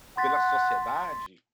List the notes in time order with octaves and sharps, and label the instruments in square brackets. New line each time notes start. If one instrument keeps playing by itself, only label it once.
[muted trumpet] F#5 [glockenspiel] C6 A6 B6